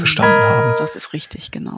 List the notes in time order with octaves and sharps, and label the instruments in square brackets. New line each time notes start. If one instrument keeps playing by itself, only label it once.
[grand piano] A#4 D#5 B5 G#6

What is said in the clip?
verstanden habe. Das ist richtig, genau.